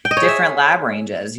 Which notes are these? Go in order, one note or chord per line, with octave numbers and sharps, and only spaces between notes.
G5
D#5
C#5
G#4
E5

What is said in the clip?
different lab ranges.